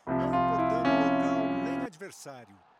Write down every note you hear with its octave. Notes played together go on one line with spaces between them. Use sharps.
C2 C3 F3
F4
E4
C3 F3 C#4